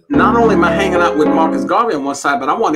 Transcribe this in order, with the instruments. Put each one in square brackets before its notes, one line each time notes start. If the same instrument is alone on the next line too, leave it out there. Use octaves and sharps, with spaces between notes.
[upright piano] D2 G#5 [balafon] B3 A4
[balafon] F#3 C#6 [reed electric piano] D4 E4
[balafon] E5
[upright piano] G#4 C5
[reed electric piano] G3 C#4 E4